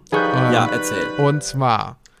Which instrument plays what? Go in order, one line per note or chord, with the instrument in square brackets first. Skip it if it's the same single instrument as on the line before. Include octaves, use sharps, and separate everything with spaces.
[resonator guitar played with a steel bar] F3 G3 G#4 [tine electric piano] D#4 C#6 G6 [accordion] B4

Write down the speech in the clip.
Ähm, Ja, erzähl. Und zwar